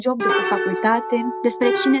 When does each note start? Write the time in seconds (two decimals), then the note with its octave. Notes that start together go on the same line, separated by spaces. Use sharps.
0.20 G4
0.29 F#4 A4
1.63 G4
1.75 F#4